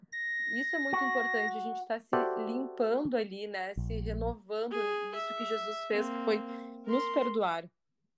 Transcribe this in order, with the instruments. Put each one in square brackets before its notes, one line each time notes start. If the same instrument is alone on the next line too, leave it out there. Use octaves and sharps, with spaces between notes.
[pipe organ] A#6
[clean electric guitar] F#4
[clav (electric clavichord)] F#4 G4 A4 C5 D5 E5
[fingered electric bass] A#1
[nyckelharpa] G#4
E5
A#3 C4
A#4 C6